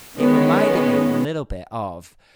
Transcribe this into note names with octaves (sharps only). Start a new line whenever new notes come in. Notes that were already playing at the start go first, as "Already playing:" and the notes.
D#3 G#3 B3 C#4